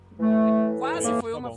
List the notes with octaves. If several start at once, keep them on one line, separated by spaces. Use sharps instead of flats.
A2 E3 A3
A2 E3 A#3